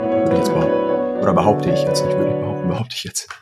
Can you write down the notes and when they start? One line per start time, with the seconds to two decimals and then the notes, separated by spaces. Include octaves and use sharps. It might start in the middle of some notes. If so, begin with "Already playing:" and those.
Already playing: A2 F#3 B3 B4 C#5 F#5
0.11 A2 C#5
0.31 B4
0.37 F#3
0.50 C#5
0.61 D4 C#5
0.69 B4
0.89 B3 C#5
1.15 F#3 D5
1.41 D3
1.67 D4 C#5
1.87 B4
1.93 F#3
2.06 C#5
2.19 D4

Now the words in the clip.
würde ich jetzt mhm. behaupten. Oder behaupte ich jetzt, nicht würde ich behaupten, behaupte ich jetzt.